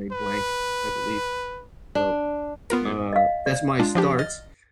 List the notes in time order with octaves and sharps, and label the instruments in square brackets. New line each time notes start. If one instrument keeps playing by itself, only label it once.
[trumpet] B4
[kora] D4
[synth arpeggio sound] B3 F4 A#4
[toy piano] D#5 F5
D5
[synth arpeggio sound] G#3 D4 F4
F3 D4 G4
D#5 F6 A6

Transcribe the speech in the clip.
they blank, I believe. So uh, that's my starts.